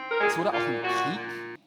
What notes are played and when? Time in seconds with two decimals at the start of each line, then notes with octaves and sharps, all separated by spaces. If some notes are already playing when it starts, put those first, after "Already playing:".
Already playing: C4
0.10 A#4
0.20 A#2 G#3 G#4
0.51 A#2 F4
0.83 A#2 F#4
1.15 A#2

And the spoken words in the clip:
Es wurde auch im Krieg